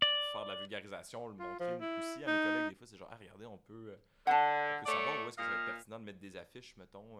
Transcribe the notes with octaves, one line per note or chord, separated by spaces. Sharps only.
D5
F4
F3
E4
D#4
D3 F#5 A5
A3 C#5 D5
A#2 D#5 F5